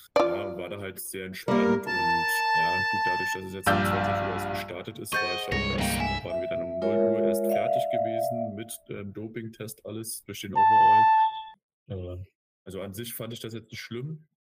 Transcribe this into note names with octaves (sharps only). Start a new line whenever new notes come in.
F4 D5
G3 A#3 A#4
A#4 A5
A#1 G2 D5 E6 G6
G#4 C5 D#5 F#5 C#6 G6 A6
C2 G2 G#3 C#5 A#6
D2 A#3 D#4 G5
E5 G#5
E5
G#3 F4 A#4 C#5 E5
D5 E5 F5
A5